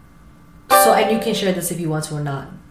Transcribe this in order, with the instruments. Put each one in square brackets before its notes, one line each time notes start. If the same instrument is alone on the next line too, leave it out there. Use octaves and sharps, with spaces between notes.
[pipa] C4 G4 D5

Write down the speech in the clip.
so and you can share this if you want to or not.